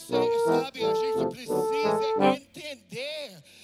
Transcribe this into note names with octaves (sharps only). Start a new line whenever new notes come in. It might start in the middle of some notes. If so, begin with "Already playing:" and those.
B1 B2 F#3 A#4
G#2 E3 G#3 B3
A2 E3 G3 A4
E2 C3 F3 A3
D#2 D3 F#3 B3 A4
A2 E3 G#3
G2 D3 G3 C4